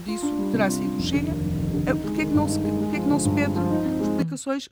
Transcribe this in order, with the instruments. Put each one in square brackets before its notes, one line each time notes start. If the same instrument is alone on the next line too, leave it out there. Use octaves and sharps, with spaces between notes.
[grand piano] F4
D4
G3
C3
F4
D4
F1
D3
D#2
F1
F1
D3
D#4
G#3
D#3
G2
D#4
G#3
G#3
F3
D3
G2
G#3
F3
D#4
C4
G#3